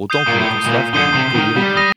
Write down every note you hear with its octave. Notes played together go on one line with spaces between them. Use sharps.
D#6 G6 C7 D#7 G7
A#2
A2
A#2
D3 D#6 G6 C7 D#7 G7
C3
D#3
G3
D#6 A#6 D#7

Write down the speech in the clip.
autant qu'on les conçoive comme un polyrythme.